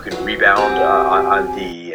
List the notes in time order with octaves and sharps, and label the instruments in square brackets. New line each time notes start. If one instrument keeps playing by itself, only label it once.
[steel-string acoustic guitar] E3 F#3
[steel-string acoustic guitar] C4 F#4 [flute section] G4 G#5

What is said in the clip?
can rebound uh, on D